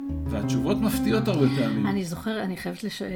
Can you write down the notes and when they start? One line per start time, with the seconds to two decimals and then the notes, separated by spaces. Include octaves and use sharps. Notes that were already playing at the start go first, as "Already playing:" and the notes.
Already playing: C#4
0.09 D#2
0.26 C#3
0.43 C3 C4
0.60 C#2
0.76 C#2
0.93 C#2 C4
1.10 C3
1.18 A#3
1.27 C3
1.43 C#3 C#4
1.60 C#3
1.76 C#3